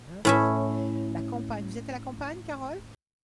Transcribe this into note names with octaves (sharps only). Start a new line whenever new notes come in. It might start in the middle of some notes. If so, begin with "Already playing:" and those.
A2 C#4 E5